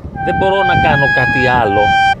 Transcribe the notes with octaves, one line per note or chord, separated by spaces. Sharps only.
G5
G5
G#5
G5